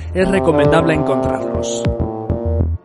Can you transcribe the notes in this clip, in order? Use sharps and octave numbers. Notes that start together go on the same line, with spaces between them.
C3
D3
C3
A#2
A2
A#2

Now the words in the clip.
es recomendable encontrarlos.